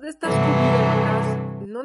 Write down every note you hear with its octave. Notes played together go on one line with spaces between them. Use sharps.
G2 C3 E3 F#3 A3